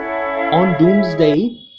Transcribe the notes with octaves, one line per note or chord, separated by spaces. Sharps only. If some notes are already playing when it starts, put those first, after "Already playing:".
Already playing: C#4 E4 A4 C#5 F#5
F5
E4 G#4 C#5 E5
E5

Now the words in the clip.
on doomsday